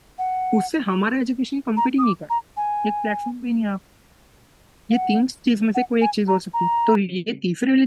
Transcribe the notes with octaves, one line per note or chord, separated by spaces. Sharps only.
F#5
A#5
D#6
D6
A#5
G#5
F5
F#5
F#5
G#5
A#5
A#5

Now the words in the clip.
उससे हमारा एजुकेशन कम्पीट ही नहीं कर एक प्लेटफॉर्म भी नहीं आप ये तीन चीज़ में से कोई एक चीज़ हो सकती है। तो ये तीसरी वाली